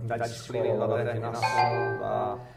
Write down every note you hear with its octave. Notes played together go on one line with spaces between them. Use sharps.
C5 G5 A5
F#5 G#5
G4
B2